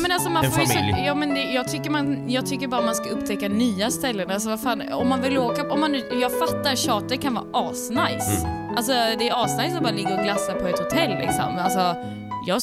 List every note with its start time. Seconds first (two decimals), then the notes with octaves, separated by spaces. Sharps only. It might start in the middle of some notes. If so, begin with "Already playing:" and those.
Already playing: C#4
0.18 C#3 A5
0.27 G#5
0.35 A5
0.55 C#3 A5
0.63 G#5
0.70 F#5
0.77 G#5
0.92 F#3 F#5
1.30 C#4 E5
1.66 C#3
2.04 C#3
2.41 F#3
2.78 A3 D5
3.15 C#4
3.51 F#2
3.88 E3
4.26 A3
4.63 C#4
4.99 F#2 C#5
5.25 B4
5.37 E3
5.49 D5
5.73 G#3 C#5
6.10 B3 B4
6.22 C#5
6.33 B4
6.47 G#2 D5
6.84 E3
7.21 G#3
7.58 B3
7.95 G#2 E5
8.20 F#5
8.32 E3
8.44 G#5
8.69 G#3 A5
8.94 G#5
9.07 B3
9.19 G#5
9.43 C#3 F#5
9.81 E3
10.05 F#5
10.17 G#3 E5
10.35 D5
10.48 C#5
10.54 B3 D5
10.65 C#5
10.73 D5
10.91 C#3 E5
11.01 F#5
11.10 E5
11.24 G#5
11.28 E3 F#5
11.65 B3 F#5
12.03 G#2
12.31 B5